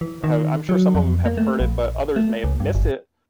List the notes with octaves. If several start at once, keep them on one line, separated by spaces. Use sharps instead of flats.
E3
D#3
F#3
F2
A#3
A3
A#1
A3
C#2
G2
G1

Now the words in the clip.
have I'm sure some of them have heard it, but others may have missed it.